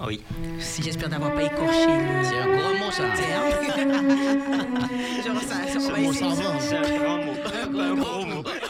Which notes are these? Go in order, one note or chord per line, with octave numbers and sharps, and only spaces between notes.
E3
D4
E4
F#4
G4
F#4
D4
C#4
B3
C#4
D4
C#4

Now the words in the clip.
Oui. Si j'espère n'avoir pas écorché le C'est un gros mot, ça. terme. Genre ça, on Ce va mot savant. C'est un grand mot, un pas un grand gros mot.